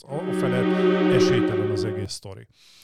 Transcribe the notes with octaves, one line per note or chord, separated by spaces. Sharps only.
F#3 D#4 F#4 G4